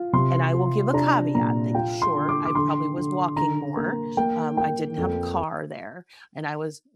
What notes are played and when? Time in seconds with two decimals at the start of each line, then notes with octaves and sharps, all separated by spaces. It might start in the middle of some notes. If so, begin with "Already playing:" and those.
Already playing: F4
0.13 C3 C6
0.53 F4
0.93 D4 A#5
1.35 A#2 A#5
1.74 F4 G5
2.02 C6
2.15 D3
2.29 D6
2.46 D6
2.55 D3 C6
2.96 D3
3.36 D3 A#5
3.76 A#3
4.17 A#3 G5
4.57 A#3 G5
4.97 F2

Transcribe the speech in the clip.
and I will give a caveat that sure I probably was walking more. Um, I didn't have a car there, and I was